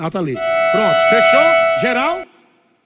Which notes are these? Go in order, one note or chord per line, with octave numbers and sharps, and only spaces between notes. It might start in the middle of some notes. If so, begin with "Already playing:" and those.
E5 F#5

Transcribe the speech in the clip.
Ah, está ali. Pronto, fechou? Geral?